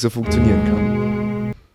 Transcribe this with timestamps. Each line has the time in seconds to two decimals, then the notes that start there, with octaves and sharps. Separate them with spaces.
0.24 D#2 G#2 B2 G#3
0.78 B2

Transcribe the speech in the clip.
so funktionieren kann.